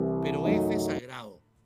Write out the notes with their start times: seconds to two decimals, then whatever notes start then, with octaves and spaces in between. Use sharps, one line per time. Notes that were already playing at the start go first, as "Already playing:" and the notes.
Already playing: C2 C3 E3
0.45 F#2 F#3 A3 D#4